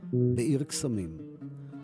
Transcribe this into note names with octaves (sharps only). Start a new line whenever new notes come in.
B2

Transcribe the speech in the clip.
בעיר קסמים.